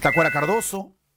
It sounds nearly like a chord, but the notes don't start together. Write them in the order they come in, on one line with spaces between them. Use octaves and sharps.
C7 B6 E7 F#6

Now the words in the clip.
Tacuara Cardoso,